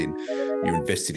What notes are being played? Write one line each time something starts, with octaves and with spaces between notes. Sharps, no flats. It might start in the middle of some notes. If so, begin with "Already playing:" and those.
Already playing: D#4 F#4
C#4 G#4 B4 D#5
C#5
D#5
E5
G#5
F#4 B4 A5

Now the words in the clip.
in you're invested